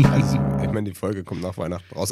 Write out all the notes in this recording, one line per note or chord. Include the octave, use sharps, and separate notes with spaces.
C#2 C#3 G3 B3